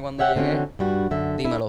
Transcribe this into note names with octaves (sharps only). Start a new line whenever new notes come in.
G4 C#5 E5 F#5 G5
D3 C4 C#4 D#4 F#4
G2 G3 F#4
F#2 D3 E5
E4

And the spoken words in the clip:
cuando llegué. Dímelo,